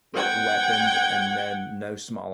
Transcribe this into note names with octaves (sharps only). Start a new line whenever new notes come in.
F#5 G5 G#6